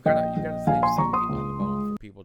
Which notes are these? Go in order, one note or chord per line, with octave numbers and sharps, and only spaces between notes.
A#1 D#5 G5
A#1
A#1 F5 G#5
G#5 C6
A#1 A#5 C#6
C6 D#6
C#2
G#3